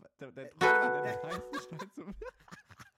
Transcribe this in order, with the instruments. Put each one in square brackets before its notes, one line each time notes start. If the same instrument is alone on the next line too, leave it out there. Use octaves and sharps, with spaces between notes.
[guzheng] F#4 A4 B4